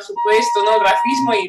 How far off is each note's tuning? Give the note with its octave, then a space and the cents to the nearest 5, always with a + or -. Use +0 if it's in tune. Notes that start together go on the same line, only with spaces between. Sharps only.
A#5 +30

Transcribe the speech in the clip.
supuesto, ¿no? El racismo, y